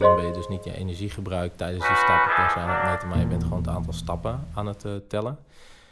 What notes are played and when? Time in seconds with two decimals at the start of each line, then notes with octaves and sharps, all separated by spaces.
0.01 G#4 C5 D#5 C6
1.81 C#4 D#4 F#4 B4
2.25 E3 F3 G#3 A4 B4
2.65 F#3 A#3 D4
3.15 D#1 E2 A#2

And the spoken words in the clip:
Dan ben je dus niet je energiegebruik tijdens die stappen per se aan het meten, maar je bent gewoon het aantal stappen aan het tellen.